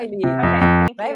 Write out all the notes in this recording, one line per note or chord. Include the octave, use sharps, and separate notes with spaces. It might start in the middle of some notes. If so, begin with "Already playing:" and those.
C3
F2
F2